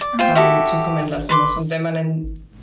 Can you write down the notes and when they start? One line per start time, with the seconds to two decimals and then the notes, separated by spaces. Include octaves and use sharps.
0.01 D5
0.19 F4 C5 G5
0.35 E4 F#4 G4 A4
1.29 B4 C6 D6